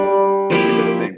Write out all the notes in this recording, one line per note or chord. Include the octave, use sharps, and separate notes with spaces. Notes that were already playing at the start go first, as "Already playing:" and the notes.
Already playing: G3 D4 G4
F3 A#3 E4 G4